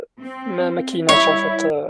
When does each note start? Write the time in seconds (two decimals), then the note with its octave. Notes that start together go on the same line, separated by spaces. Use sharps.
0.20 C4
1.09 G3 E4 C#5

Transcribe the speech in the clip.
ما ما كايناش en fait